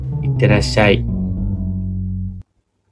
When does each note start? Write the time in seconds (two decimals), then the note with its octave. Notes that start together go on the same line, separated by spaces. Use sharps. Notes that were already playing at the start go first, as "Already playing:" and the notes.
Already playing: C2
0.12 D3
0.24 C#3
0.36 C3
0.49 B1 B2
0.78 A#1 A#2
1.08 F#1 F#2
1.29 F#2
1.37 G1 G2
1.52 F#1 F#2